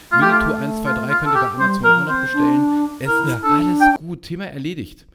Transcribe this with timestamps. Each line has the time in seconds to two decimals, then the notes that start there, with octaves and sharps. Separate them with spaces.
0.11 A3 F4
0.22 G4
0.31 F4
0.86 F4
1.10 F4
1.26 A4
1.35 G4
1.59 G3 C5
1.84 F3 A#4
2.08 C4 C5
2.33 D4
3.07 E4 A#4
3.44 D4 A4
3.81 G5